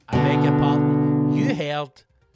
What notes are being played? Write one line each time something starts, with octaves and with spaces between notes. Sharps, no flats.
B2 D3